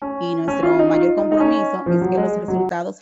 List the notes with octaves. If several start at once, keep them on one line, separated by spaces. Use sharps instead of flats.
C#4
C#4
F4
D#4
F4
D#4
D#4
C#4
F3
F#3
G#3
F#3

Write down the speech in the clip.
y nuestro mayor compromiso es que los resultados